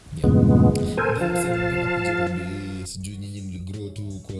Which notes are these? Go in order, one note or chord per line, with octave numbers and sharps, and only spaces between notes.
E2 G2 A#2 C#3 G#3 B3
A4 A#4 C5 G#5
F3 F5 A5